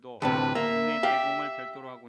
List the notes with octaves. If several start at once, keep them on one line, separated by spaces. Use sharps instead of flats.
D2 A2 C3 B4
A#3 E5
G4 F5